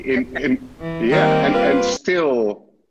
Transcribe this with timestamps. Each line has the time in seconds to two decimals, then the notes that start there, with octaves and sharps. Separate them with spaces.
0.80 E3
1.11 D#3 G3 A#3 C4
1.53 F4 B4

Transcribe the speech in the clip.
In, in yeah, and and still